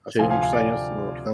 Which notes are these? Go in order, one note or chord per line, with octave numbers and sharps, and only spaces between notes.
D2 C3 F3 C4 F5 G#5
F5 G#5
F5 G#5
D5 F5